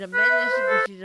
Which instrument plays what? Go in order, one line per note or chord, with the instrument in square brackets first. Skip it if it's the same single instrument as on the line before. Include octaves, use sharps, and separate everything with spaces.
[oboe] B4
[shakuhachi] E5
C5
[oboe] A4